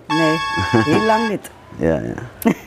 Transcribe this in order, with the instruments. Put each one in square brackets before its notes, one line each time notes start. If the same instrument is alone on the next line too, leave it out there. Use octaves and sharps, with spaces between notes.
[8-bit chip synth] A5 C#6 G#6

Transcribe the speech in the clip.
Nee, heel lang niet. Ja, ja.